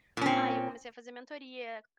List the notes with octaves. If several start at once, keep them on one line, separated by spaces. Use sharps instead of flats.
A#2 C4 C#4